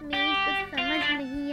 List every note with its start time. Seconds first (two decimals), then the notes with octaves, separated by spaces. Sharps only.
0.13 G4
0.78 F4
1.01 D4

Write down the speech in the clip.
में कुछ समझ नहीं